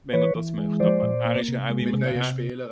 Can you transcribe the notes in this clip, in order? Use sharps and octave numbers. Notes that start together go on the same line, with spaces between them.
E3 B4 C#5
E3
G#3
F3 C5 D5
A#2
A#3
C3
G#3
C3
C3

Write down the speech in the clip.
wenn er das möchte. Aber mhm. er ist ja auch immer mit neuen Spielern